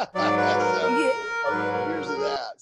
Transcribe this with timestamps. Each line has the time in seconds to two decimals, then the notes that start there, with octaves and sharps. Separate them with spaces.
0.15 G#2 F#3 D5
0.37 B4
0.59 A#4
0.82 A#4
1.45 D5
1.49 G#2 F#3 B4
1.72 A#4
1.95 A#4
2.08 A#4
2.17 G#4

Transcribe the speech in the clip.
so yeah. years of that.